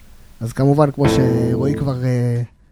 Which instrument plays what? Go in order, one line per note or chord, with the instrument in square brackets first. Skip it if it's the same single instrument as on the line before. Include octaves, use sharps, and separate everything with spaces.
[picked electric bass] F2 A2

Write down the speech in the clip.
אז כמובן, כמו שרועי כבר אה,